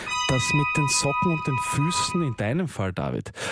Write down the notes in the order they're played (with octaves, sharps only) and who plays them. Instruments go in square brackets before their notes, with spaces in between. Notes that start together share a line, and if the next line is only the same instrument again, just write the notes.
[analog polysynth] B5 D#6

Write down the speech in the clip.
Das mit den Socken und den Füßen, in deinem Fall, David,